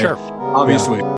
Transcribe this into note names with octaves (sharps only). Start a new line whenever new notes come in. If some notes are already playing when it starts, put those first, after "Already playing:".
Already playing: D#3 G#3 B3
E4
C#3 G3 B3 A#4
C#3 G3 B3 B4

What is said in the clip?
Sure. Obviously.